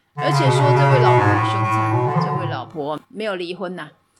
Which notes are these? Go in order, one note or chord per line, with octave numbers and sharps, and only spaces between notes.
D3
C#3
B2
C#3
B2
C#3
B2
B2
G#2
A2
A2
B2
D3
F3
D3
A2